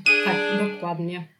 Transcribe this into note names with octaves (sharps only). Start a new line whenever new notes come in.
D4 G#4 D#7